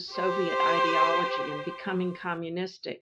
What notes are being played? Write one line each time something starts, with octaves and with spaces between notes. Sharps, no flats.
G4 C5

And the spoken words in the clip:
Soviet ideology and becoming communistic.